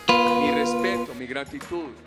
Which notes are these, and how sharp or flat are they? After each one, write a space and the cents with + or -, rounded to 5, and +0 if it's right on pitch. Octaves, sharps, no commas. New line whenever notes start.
A#3 +40 F4 +0 B4 +0